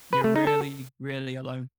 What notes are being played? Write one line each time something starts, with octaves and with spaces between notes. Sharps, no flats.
B4
A3
D#4
A4